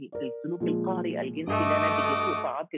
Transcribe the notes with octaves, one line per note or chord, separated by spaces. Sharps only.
A#4 D5
A#2 F3 G#3
G2 A3 F#4 D#5 D6 D#6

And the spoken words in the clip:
السلوك القهري الجنسي ده ناتج لسوء تعاطي